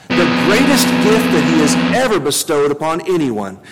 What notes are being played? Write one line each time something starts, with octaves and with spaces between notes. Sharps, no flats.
F2 B3